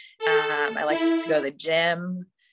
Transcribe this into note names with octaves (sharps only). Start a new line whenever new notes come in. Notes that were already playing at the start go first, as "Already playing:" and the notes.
A4
E4